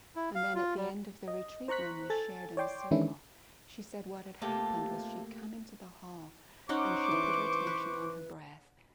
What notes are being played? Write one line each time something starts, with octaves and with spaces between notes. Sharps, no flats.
E4
F5
F4
G3
D#5
C5 A#5 C#6 F#6 B6
A4 G#5 A6
C#5 D5 G5 C6 D6
D#3 E3 G#3 C#4 D4 E4
C3 A3 A#3 F4 G4 A5
C#4 D#4 C5 F#5 C#6 D6
E3
B4